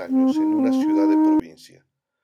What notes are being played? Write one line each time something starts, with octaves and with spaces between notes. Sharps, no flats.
C4
D#4
C4
D#4